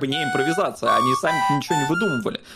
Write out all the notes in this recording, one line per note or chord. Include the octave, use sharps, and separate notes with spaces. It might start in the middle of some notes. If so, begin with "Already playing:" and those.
F#5
C#6 D6
G5 B5
F#5 A5
F6